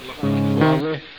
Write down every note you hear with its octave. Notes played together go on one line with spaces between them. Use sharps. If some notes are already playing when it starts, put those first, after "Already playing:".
G#2 C#3
D#3